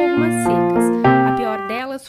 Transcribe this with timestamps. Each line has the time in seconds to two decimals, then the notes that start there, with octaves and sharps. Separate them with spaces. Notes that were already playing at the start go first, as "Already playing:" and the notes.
Already playing: F4
0.17 A#2
0.46 F3
0.76 A#3
1.04 C3 G4